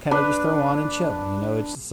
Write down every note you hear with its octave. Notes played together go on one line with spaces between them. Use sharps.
D4 B4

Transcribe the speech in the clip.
kind of just throw on and chill. You know, it's just